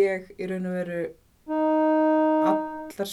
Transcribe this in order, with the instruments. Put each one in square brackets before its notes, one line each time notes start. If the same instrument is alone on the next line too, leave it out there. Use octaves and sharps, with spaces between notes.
[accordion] D#4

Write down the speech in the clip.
ég í raun og veru allar